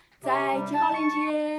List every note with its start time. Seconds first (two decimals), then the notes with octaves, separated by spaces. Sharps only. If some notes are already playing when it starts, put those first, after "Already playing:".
0.22 C3
0.54 G3
0.74 A5
0.94 C#6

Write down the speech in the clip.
在几号链接？